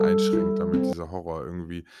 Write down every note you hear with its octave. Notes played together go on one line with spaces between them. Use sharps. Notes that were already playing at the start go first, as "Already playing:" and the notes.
Already playing: G3 A4
E4
C4